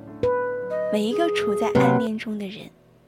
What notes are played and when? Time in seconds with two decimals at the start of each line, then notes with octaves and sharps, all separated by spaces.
0.23 B4
0.71 D#5
1.11 G#4
1.75 C3 F#3 B3 B4